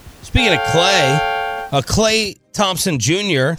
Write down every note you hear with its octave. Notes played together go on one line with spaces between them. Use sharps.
A4 C#5 F5 G5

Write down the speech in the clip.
Speaking of Klay, uh, Klay Thompson Jr.